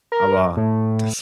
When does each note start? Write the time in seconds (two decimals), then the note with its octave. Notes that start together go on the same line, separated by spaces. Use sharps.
0.12 A#4
0.57 A2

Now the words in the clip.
Aber Das